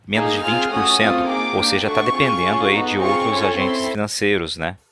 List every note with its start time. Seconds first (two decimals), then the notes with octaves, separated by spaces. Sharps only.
0.12 A#3 D#4 G#4
0.41 C4 F4 G#4 F6
0.70 A3 C#4 F#4 D#6
0.99 A3 C4 F4 A4
1.27 A#3 D#4 G#4 D6
1.56 A#3 D4 G4
1.84 A3 D4 F#4 C#6
2.13 C4 F4 G#4
2.42 C#4 F4 G#4
2.71 B3 D#4 F#4 A4
3.00 C4 F4 G#4 C#6
3.28 C#4 F4 A4
3.57 C4 E4 A4 C6